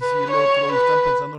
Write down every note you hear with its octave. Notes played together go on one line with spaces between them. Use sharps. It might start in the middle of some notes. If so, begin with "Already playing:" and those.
Already playing: B4
C#5
B4